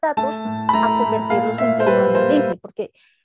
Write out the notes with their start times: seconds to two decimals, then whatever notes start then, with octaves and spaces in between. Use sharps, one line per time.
0.17 A3 A5
0.45 A2
0.69 B5
0.73 A3 A#5
1.02 A2
1.30 A#2 F5
1.58 A#2 E5
1.80 C5
1.87 G3 B4
2.15 A#3 C5